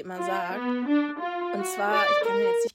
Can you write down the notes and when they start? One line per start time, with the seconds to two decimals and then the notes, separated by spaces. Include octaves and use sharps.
0.18 F4
0.54 B3
0.88 D4
1.20 F4
1.59 F#4
1.93 D5
2.25 A#4